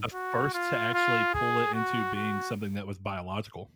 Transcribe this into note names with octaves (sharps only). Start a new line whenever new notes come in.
F#4
F4
F4
G#4
F#4
F#4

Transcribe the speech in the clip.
the first to actually pull it into being something that was biological.